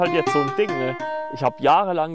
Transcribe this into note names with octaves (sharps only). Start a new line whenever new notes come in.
F4
G4
G4
F4
D#4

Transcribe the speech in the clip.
halt jetzt so ein Ding. Ne? Ich habe jahrelang